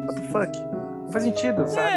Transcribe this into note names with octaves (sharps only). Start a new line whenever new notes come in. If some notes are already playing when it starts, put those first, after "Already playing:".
Already playing: C#2 C3 E5
D#3
F#3
G#2 D#5
D#5
G#1 A4